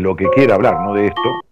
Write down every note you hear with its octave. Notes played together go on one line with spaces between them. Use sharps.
F#4 C5 C#5 C#6
A#4 F5 F#5 A#5 C6 E6
F4 A5 C#6 D6 A#6 G7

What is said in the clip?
lo que quiera hablar, no de esto,